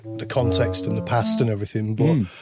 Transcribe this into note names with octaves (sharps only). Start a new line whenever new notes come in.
A2
F#2
F3
A3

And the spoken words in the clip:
the context and the past and everything, but Hmm.